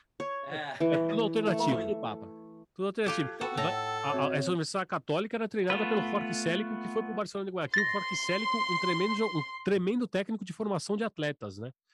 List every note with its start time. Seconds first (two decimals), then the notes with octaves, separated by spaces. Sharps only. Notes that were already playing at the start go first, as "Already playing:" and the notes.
0.20 C#5
0.80 E3
1.47 A3
3.06 F4 G4 A4 A5 F#6 G#6
3.41 F#4 A4 F#5 G5 E6
3.57 A2 A4 A#5
4.10 C4 F#4 C#5 E5 G#6
5.70 A3 B3 F4 B4
7.74 C6 A6 A#6